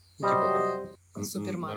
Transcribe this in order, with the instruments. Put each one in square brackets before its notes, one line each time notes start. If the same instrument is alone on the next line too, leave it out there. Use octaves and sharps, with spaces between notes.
[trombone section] C3 F#3 [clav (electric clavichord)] G3 [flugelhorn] C5 [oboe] D#5